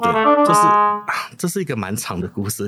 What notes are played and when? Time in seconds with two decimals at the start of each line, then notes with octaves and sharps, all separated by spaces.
0.02 A#3
0.14 A3
0.25 D4
0.36 D4
0.47 G#3